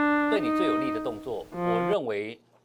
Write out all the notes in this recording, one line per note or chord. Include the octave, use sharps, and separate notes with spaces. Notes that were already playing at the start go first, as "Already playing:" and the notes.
Already playing: D4
D#4
F3